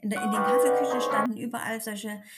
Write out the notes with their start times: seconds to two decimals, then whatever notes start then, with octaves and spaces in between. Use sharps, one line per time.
0.16 F#5 C#6
0.33 D#4 F4 G4 B4
0.46 D#5
0.66 D3
0.90 D#4 G#4 C5 C#5
1.10 D#3 A3 C#4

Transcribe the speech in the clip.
In, der, in den Kaffeeküchen standen überall solche,